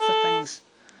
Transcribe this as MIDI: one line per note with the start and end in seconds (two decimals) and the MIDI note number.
0.01 0.37 69